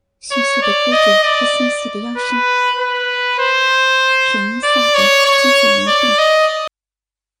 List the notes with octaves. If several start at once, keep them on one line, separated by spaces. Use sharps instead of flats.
C#5
D5
D#5
D5
B4
B4
C5
D5
C#5
C#5
D5
D#5